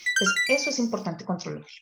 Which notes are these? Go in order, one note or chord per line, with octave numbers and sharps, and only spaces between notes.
B6
G6
F6
B6
D7